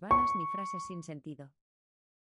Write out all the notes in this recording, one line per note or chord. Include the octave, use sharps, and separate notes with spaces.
C#6